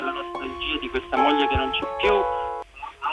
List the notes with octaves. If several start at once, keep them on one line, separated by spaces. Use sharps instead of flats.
F4
C#6
A4 G#5 C#6
C#5
B4 F5